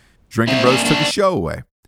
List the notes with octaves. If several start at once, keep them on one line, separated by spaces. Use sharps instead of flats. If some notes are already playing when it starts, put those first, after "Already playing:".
C4 E4
A#3 D4
A#3 D4